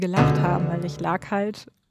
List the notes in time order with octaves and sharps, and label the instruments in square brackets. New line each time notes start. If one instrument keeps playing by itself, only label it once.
[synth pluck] C#2 B2 D3